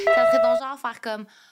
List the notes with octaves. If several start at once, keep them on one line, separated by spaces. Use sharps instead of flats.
E5